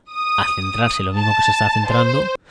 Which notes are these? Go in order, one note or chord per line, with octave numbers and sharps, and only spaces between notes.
D#6
A5
C5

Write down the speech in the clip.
a centrarse lo mismo que se está centrando,